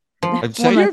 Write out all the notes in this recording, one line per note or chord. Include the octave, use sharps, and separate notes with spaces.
F3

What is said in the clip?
Euh, On a Sérieux?